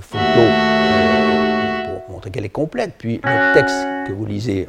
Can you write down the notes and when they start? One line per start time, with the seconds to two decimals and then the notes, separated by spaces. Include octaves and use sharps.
0.14 D#2 A3 F#4 E5
3.24 C#4 F#4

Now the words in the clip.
photo pour montrer qu'elle est complète, puis le texte que vous lisez